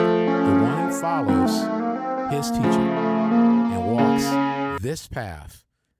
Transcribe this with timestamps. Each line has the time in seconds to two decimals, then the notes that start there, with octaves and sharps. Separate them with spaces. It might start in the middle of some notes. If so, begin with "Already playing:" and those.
Already playing: F3 A3
0.27 C#4
1.28 D#3 F#3 C4
1.46 A3
1.61 A3
1.80 A#3
1.96 C4
2.18 C4
2.30 A#3
2.63 C#3 F3 A3
2.96 A3
3.31 A#3
3.65 A#3
3.98 C#3 A#3
4.32 C#4